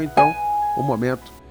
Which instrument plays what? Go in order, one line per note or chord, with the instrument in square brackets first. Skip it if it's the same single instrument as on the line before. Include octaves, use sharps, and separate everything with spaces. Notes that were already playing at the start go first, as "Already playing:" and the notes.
[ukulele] G#5